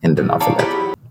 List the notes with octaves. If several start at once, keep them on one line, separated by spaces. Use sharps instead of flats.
E2
C#5 D5 F5 G5 A5 A#5
E2 F3 F#3 E4 G4 B5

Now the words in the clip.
in the novelette.